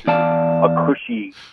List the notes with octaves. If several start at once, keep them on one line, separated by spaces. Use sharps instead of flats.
E2 D5 F5 A5